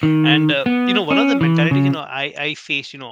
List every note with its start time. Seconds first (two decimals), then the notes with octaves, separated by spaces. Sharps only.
0.03 D#3
0.66 B3
1.11 C#4
1.41 E3
1.71 C#3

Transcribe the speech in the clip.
And uh, you know, one of the mentalities, you know, I I face, you know,